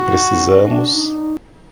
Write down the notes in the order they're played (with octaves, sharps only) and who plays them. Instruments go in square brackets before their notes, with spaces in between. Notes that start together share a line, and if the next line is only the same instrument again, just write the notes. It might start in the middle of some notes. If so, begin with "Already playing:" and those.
Already playing: [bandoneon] F#4
[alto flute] D#4
C#4
D4
D#4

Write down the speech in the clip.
precisamos